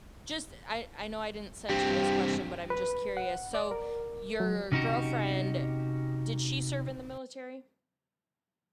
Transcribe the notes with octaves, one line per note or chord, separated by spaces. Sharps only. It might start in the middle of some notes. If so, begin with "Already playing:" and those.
G2 C4 G4
B4
F#5
D5
A#4
F#3
C3 C#4 D#4 F#4 G4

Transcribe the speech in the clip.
just I, I know I didn't send you this question, but I'm just curious. So your girlfriend, did she serve in the military?